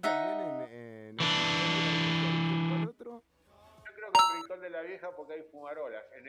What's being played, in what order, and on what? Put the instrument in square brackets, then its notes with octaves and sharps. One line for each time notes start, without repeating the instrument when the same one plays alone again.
[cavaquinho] D#4 D#5 E5 F#5
[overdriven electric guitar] E3 D4
[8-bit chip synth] A#5 E6